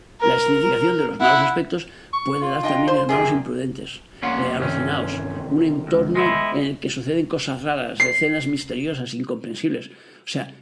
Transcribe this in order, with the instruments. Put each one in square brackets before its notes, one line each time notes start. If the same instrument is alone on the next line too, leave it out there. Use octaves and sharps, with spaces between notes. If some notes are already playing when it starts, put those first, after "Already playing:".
[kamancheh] A#4
E4 F#5
[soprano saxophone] C#6
F4
[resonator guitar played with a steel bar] D4 D#5 G5
C5
[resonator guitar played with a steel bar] F#2 A#2 G4 [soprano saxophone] G#4
[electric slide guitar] F2 A#3 F#5 [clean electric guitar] C#4 F4
[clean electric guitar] G2 C#4 [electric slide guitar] C3 D#3 E3
[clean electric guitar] C#2
G#3 B3 E4
[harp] C7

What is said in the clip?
La significación de los malos aspectos puede dar también a hermanos imprudentes, eh, alucinados, un entorno en el que suceden cosas raras, escenas misteriosas, incomprensibles, o sea,